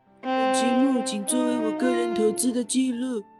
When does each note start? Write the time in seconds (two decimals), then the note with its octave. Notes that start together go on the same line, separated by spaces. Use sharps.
0.25 C4
1.28 D#4
1.79 F4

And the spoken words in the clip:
本节目仅作为我个人投资的记录，